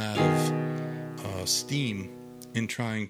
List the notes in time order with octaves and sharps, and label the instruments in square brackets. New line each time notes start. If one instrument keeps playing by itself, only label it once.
[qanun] B2 D#3 G#4 F5